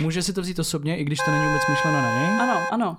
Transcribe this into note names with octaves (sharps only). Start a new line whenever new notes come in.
C5 G#5